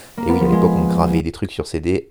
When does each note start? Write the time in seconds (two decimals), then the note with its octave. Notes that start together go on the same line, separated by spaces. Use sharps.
0.17 A#3
0.29 B3
0.41 F3
0.52 G#3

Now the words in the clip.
Et oui, à l'époque, on gravait des trucs sur CD.